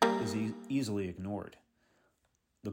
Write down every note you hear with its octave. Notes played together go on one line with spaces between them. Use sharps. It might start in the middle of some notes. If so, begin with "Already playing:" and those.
G3 A#3